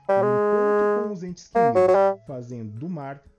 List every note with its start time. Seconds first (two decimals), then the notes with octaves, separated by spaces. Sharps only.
0.09 G3
0.23 G#3
1.55 A#3
1.75 F#3
1.88 F#3
1.95 G3